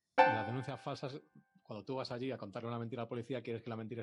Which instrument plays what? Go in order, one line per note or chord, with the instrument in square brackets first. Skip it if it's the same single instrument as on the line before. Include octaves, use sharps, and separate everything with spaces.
[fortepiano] C5 F#5 G5 A5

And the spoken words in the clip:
en las denuncias falsas, cuando tú vas allí a contarle una mentira a la policía, quieres que la mentira